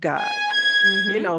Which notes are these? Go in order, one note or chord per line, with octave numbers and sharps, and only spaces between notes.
G#5
G#6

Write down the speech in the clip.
God. Mm-hmm. You know,